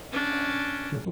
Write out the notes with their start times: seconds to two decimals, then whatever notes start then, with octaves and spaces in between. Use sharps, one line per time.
0.12 C#4 D4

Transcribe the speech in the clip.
¿Qué tú